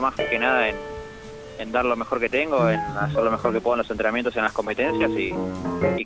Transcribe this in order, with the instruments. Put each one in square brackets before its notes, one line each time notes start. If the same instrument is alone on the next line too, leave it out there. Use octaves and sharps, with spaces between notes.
[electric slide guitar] A4 D5
[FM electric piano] E3
G#5
C#3
D3
C#5
G1
F#3
[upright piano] A2 A#4
F#2 F#3
F2 C3
[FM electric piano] F#2 C#3 F3 [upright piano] C7